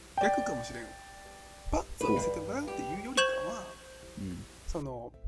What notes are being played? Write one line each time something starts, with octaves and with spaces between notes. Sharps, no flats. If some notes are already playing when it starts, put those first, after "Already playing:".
D5 G5
B4
G2
G4
C5 C#6 G6 G#6 E7 F#7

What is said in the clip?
逆かもしれんわ。パンツを見せてもらうっていうよりかは、うん。その、